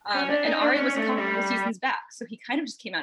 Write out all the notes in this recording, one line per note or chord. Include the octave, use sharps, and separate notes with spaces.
C#4
D4
D#4
D4
C#4
A3
G3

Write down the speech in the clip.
Um, and Ari was a couple seasons back, so he kind of just came out